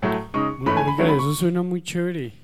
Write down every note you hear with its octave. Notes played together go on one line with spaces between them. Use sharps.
A2 F#3 A3
C#3 G#3 D#4 C#6
G#2 E3 A3 C#4 B5
G#5
B5
D#3 F#3 A3 C#4
B5
C#6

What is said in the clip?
Oiga, eso suena muy chévere.